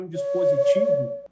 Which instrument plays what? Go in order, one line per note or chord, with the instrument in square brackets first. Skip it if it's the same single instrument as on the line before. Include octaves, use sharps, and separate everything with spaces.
[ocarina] C#5